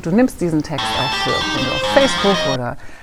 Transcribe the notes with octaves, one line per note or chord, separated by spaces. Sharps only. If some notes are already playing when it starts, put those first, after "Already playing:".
A2
A5
G4
G4
D#4
C5
G#2
F3
F2
D#5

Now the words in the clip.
Du nimmst diesen Text auch für, wenn du auf Facebook oder,